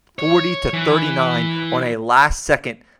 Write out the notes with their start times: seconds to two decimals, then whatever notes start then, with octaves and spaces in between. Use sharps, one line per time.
0.19 C#5
0.73 E3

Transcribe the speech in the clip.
40 to 39 on a last second